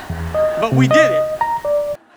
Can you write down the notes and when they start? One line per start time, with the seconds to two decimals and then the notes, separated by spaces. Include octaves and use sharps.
0.10 E2
0.35 D#5
0.72 C3
0.91 D#5
1.41 A#5
1.65 D5